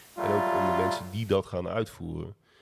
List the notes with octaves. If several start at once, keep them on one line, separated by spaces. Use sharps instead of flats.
F#3 G3 A3 F4